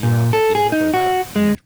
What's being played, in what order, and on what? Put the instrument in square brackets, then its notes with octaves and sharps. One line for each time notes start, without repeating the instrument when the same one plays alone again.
[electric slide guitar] A#2
A4
G#4
D#4
F#4
G#3